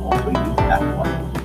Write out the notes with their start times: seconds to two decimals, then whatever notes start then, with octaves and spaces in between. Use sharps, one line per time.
0.11 B2 F#4
0.34 B2 E4
0.58 A2 C3 D4
0.80 B2 D3
1.04 C3 E3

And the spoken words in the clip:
also use that one.